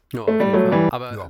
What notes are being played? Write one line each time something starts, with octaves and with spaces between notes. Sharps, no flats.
A3
G3
F#3 A3
E3 G3